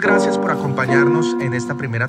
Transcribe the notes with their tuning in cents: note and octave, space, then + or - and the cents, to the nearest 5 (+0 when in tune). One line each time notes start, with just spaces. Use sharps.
G3 +5 A#3 +30 D4 -45
B3 -35 F4 +0